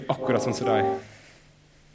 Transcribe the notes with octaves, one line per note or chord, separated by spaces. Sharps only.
G#1 G#2 C3 G#3 C#4 C5
A#3 C#4 G4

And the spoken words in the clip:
er akkurat sånn som dem.